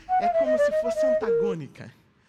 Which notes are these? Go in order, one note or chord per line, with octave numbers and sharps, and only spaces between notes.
F#5
F5
E5
D#5
D5
D#5
E5
D#5
A4
A#4